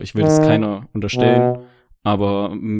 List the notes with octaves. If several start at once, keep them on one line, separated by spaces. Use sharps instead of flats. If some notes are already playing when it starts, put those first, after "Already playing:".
D#3
B2